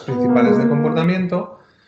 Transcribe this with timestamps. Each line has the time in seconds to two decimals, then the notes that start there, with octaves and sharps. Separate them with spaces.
0.08 B3
0.29 A#3
0.45 G#3
0.52 A#3